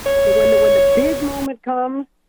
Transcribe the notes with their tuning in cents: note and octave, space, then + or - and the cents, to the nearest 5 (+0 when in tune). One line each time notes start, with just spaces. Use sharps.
C#5 +0